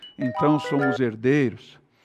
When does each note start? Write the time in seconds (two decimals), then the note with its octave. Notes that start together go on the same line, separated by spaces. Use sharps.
0.02 F#7
0.21 D#5 A#6
0.35 G5 B5 D#6
0.64 B4 B6
0.79 G#4 D5 F#5 F6 G#6 A6